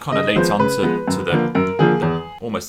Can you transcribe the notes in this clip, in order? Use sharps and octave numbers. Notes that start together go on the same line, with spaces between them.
C#3 D#5
F3 G#3 B3 C5
C#3 B4
F3 G#3 B3
F#2
D3 F3 A#3
F#2 A#4
D3 F3 A#3 G#4
E2